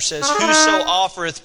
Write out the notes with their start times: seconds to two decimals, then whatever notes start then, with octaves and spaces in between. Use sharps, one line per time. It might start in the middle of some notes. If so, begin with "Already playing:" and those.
0.22 C#4
0.28 D4
0.34 G#4
0.41 E4
0.47 D#4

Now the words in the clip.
says, Whoso offereth